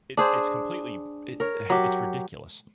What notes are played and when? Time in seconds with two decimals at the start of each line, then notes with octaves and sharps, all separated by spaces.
0.17 D4 G#4 C5
1.40 A#4 C#5
1.70 F#3 G4